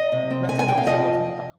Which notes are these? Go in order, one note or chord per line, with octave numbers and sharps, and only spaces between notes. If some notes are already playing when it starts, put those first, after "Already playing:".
Already playing: D#5
C3
C4
C3 G#5
G#5
C3 G5
F5
F3 D#5